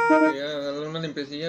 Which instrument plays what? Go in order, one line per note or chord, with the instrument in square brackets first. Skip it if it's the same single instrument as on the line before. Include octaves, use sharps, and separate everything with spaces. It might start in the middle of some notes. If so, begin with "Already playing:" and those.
Already playing: [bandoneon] A#4
[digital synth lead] D#4
D#4